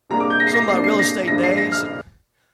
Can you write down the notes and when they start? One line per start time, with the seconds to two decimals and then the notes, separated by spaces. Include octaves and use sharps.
0.10 C3 G3 A#3 D4 A#5
0.20 D6
0.30 G6
0.40 A#6
0.47 C7
0.54 A#6
0.69 C3 A#3 D4 C7
0.84 C7
0.99 A#6
1.27 G2 F3 A#3 D4 A#6
1.43 C7
1.57 A#6
1.72 F6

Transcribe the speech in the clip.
some of my real estate days and